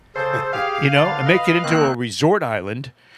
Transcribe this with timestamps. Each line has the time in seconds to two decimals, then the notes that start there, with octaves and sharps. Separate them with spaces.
0.16 C#3 A4 C5
0.53 G4 G#4 F5
0.94 D3 A6
1.26 B4 D#5
1.64 D#3 A#3 C4 F#6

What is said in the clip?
you know, and make it into a resort island